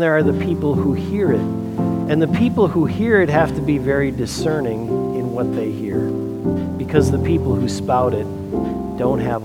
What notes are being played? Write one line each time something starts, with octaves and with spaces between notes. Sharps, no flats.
F2 D3 G3
F2 D3 G3
A2 F3 A3 C4
A2 F3 A3 C4
G1 F2 F3
G1 F2 F3
D2 C3 G3
D2 C3 G3
C3 G3 F4
C3 G3 F4
A2 G3 C4
A2 G3 C4
F1 F2 C3 G3 D4
F1 F2 C3 G3 D4
G2 D3 G3 D4
G2 D3 G3 D4
C2 C3 A3 F4 A4
C2 C3 A3 F4 A4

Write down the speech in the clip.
there are the people who hear it. And the people who hear it have to be very discerning in what they hear because the people who spout it don't have